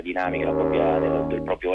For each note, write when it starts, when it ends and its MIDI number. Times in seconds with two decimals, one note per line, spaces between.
0.25 1.52 39
0.25 1.52 61